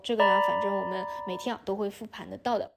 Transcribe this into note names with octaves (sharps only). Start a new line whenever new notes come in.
D5 A#5 B5